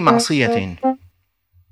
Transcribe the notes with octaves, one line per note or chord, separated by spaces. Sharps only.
A#3
A#3
C4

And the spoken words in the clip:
معصية